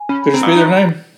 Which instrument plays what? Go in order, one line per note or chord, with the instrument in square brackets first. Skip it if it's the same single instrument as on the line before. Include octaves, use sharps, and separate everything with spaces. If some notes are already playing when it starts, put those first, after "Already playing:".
Already playing: [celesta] G#5
[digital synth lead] C#4 [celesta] B5
[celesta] B5
[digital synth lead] C4 [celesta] A#5
[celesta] A#5
[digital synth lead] D#4 [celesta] B5